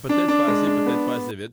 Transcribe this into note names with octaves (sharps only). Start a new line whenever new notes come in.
D4
D4
G#3
D4
B3